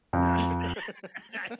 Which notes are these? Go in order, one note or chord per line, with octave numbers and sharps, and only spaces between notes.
F2